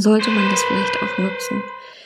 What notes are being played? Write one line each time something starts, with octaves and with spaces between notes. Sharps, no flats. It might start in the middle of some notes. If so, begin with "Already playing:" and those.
B4 C5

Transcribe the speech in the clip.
sollte man das vielleicht auch nutzen.